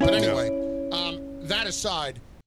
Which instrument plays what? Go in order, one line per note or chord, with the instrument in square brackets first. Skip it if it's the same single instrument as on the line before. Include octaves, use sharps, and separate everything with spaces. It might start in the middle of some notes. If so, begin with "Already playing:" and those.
[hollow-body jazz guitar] C#4 E4 D5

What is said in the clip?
But anyway, um, that aside,